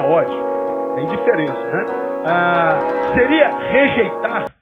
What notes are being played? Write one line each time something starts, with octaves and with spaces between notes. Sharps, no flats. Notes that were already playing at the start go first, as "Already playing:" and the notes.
Already playing: B2 C#4 E4
A#3 C#4
E3
A#3 C#4
A#2 E4
F#3 B3
C#3 D#4
C#4
E3 G#3
D#4
E4
D#4
B2 G#4 A#4
F#3 C#4
A#2
G#3 C#4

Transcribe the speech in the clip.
ódio, é indiferença. Né? Ah, seria rejeitar,